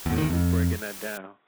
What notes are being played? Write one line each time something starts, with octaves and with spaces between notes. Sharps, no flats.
E2
A2
D#3
E2
F2